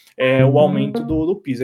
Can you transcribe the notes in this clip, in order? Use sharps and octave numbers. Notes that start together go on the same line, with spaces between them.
C5
C3
F#3
G#3
A#3
C2